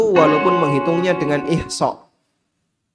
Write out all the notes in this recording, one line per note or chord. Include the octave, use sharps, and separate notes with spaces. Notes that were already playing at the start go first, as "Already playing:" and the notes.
C#4 F#4 F#5 C6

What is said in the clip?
walaupun menghitungnya dengan ihsa.